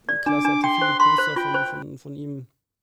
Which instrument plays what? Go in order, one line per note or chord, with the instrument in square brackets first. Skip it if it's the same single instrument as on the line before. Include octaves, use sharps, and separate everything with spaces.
[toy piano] D5
[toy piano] D4 [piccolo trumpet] D6
[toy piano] D4
[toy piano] G5 [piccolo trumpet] C6
[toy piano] C5
[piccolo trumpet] B5 [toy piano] C6
[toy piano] C5
[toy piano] F4 [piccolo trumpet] G5
[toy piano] C5